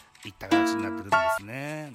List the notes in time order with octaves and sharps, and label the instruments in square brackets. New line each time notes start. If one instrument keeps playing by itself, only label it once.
[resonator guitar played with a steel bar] A#3 E4
[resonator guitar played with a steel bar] E5 [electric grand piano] A5 C#6 F6